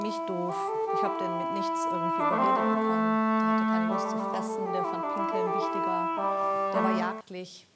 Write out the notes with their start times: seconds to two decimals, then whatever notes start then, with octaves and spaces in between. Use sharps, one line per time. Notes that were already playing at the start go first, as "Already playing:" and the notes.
Already playing: E4
0.49 G4
0.68 A4
0.87 G4
1.05 E4
2.19 D4
2.31 A3
2.39 C4
2.57 A3
2.76 A3
3.90 G3
4.05 A3
4.19 G3
4.33 A3
4.48 A4
4.66 G4
4.84 E4
5.03 D4
5.18 E4
5.33 A4
5.47 G4
5.61 E4
6.18 G3
6.74 A3